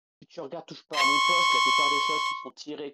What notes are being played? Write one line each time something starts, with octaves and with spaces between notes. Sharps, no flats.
C6 C#6